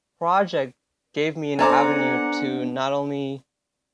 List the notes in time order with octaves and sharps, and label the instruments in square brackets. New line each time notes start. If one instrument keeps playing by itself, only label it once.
[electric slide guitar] B3 D4 [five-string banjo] C4 A4 [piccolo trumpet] F#5 [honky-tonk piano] G#5 A#5 D6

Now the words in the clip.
project gave me an avenue to not only